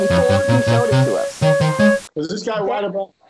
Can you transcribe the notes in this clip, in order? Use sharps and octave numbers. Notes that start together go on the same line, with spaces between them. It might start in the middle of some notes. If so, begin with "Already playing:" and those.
Already playing: C#5
F2
G2
A#2
A#2
C3
D#3 C#5
D#3 C5
G#3 C#5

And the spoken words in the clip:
before he showed it to us. Was this guy white about?